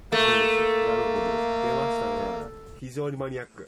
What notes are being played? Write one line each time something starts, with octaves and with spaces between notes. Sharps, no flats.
A3 A#3